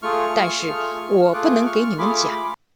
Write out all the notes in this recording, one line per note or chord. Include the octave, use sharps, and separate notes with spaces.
A3 F4 G#4 C#6 F6
A3 F4 G#4
A3 F4 G#4 D6 F#6
C#6 F6
A3 F4 G#4 B5 D6
F6
B5 D6
B5 D6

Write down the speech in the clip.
但是我不能给你们讲。